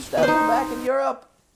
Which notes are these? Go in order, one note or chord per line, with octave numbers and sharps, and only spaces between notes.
B3
C5
D#4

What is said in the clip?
shtetl, back in Europe.